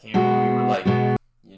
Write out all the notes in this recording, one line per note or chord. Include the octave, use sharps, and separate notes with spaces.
B2 G#3 B3 F#4
B2 G#3 B3 F#4